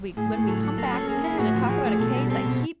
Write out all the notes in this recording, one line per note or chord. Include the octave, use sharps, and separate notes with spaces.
A2 G#4
A2
F#3 A4
F#3
A#3
C#4
A#3 G#4
E4
A2 F#4
F3
F3 G#4
A3
B2 A4
G3
C4 A4
B2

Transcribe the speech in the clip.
we, when we come back, we are going to talk about a case I keep